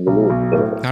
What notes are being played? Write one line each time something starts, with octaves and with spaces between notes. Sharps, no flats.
B1
B1
A2